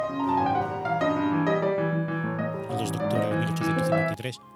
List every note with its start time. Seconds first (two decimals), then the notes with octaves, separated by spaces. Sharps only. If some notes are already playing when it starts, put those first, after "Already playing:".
Already playing: D#5
0.09 C#3
0.20 A#5
0.24 F#2 A5
0.37 G#1 G#5
0.46 G5
0.55 G3 F#5
0.70 G3
0.85 E3 F5
1.01 G2 D#5
1.16 G2
1.32 E3
1.47 G3 D#5
1.62 G3 D5
1.78 E3
1.92 E3
2.08 E3
2.23 A2
2.39 A2 D#5
2.54 G3
2.69 A1
2.85 E3
3.00 G#2 D5
3.15 C4 D#5
3.31 E3
3.46 E3
3.61 E3
3.76 C4
3.92 E3 E5